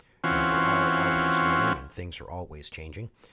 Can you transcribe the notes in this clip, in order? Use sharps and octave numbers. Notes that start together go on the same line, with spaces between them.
E3 C4 C#4 F4 F#4